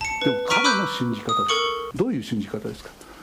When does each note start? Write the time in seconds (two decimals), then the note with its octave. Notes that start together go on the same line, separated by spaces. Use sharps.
0.01 A5 C#7
0.21 B4
0.50 A#5 C#6 F6 B6 D7 D#7
0.64 B5 D6 E6 F#6 G6
1.29 D#6
1.48 A4 A#4 C#6 C#7 F#7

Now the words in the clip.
でも彼の信じ方です。どういう信じ方ですか？